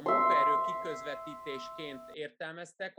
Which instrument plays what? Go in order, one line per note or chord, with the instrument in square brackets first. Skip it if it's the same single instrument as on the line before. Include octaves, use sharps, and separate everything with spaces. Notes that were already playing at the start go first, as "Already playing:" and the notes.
[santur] E5 C6